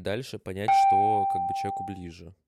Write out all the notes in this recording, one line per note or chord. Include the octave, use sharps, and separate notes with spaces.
G5